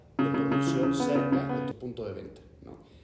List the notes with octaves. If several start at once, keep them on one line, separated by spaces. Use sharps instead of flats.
C#3
C#3
C#3
E3
C#3
B3
C#3
C#3
B3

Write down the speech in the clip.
de producción cerca de tu punto de venta, ¿no?